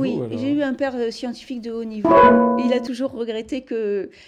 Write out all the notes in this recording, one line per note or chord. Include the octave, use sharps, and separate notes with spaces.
E4
C#5
B4
A#3